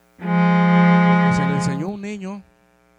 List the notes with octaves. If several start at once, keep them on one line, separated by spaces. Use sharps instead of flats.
F3 G#3